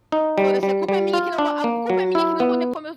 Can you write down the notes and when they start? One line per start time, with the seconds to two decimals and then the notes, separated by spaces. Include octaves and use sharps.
0.12 D#4
0.38 G3
0.63 G3
0.89 G3
1.13 F4
1.38 D4
1.64 A#3
1.90 F#3
2.15 E4
2.40 B3